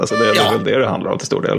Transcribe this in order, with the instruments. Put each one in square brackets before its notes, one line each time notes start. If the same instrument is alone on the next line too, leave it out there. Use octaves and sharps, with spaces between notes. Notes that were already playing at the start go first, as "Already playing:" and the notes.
[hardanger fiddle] D5